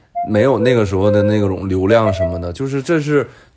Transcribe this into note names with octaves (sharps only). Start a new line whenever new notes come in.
F5
C5
B4
C5
D5
E5
E5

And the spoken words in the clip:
没有那个时候的那种流量什么的，就是这是。